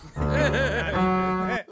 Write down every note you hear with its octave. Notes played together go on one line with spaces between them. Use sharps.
D2
F#3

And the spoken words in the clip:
Not even.